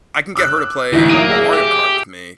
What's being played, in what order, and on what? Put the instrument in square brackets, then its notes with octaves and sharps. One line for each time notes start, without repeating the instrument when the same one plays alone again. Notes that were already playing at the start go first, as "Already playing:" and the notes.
[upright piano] D6 E6 F#6
[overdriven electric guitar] D2 [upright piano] E3 D#4 E4
[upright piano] F#3 D#6 D#7 [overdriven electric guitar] A#3
[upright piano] G#4 E5
[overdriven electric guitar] G4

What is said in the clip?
I can get her to play Mario Kart with me.